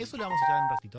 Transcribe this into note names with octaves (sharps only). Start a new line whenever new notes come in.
C6
A#5
G5